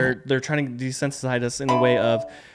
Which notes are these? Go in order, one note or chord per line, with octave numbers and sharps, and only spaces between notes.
D3 E5 B5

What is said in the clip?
They're they're trying to desensitize us in the way of,